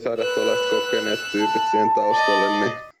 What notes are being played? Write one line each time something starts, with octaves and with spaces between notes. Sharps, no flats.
B4 E6 F#6
A5
D5 D#5